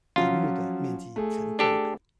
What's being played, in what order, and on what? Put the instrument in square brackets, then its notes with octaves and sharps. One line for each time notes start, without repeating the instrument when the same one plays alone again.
[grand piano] F3 F#3 C#4 [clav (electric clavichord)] F4
[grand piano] A3 G#4
[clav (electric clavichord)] D4 G4 A4